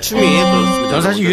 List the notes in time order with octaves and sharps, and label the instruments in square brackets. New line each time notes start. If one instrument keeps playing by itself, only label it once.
[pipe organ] F#3 [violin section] C4 D6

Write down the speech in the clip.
춤이 그렇습니다. 저는 사실 여러분들.